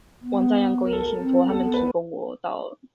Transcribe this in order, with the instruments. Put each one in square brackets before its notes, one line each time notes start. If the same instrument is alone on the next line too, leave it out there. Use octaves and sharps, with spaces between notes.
[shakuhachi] B3
[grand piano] A#4
A4
A#4
[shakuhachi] C4
[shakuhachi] B3 [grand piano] A4
[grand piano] B4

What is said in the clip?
王占阳公益信托，他们提供我到